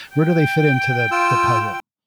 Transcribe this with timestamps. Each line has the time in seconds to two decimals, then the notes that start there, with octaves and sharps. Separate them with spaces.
0.16 G5
1.11 F4 E6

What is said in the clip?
Where do they fit into the, the puzzle?